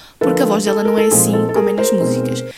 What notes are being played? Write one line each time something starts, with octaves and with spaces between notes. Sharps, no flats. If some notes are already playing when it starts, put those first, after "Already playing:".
D3 F3 A#3 D#4 A4 B4
A4
A#4
A4
A#2 F3 G#3 C4 D#4 G#4
A4
A4
G#4 A#4
A#4 C5
B2 G#3 C4 D#4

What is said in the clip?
porque a voz dela não é assim como é nas músicas.